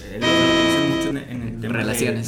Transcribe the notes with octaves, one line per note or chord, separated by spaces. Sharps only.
F2 E4 D#5